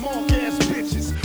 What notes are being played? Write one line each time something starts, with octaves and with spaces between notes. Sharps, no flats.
C#4 D4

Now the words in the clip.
mark ass bitches.